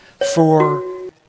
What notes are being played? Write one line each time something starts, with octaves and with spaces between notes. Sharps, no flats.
C#5
F#4